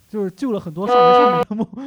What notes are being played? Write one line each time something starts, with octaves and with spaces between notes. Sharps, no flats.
B3